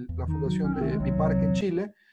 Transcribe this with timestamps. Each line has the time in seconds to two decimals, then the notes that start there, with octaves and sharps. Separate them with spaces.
0.09 E2
0.28 D#3 D#4
0.46 F#3
0.63 C2 C#4
0.73 C4
0.81 D#3 A3
0.91 G#3
1.00 C2 F#3
1.17 C3
1.36 E2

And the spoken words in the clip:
la fundación de Mi Parque en Chile,